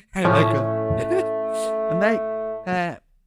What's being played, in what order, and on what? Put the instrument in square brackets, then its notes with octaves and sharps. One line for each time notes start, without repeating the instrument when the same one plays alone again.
[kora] A2 C#4 [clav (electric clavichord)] F3 [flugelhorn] A3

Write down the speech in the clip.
ឲ្យគាត់អញ្ចឹងថា